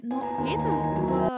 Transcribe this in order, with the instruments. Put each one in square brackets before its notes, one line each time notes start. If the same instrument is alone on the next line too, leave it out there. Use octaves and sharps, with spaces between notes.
[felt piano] B3 G#5
A#5
D#2 G#5
A#5
G#5
D#3
A#5
G#5
F#3 A#5
E5 G#5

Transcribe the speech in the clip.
Но при этом в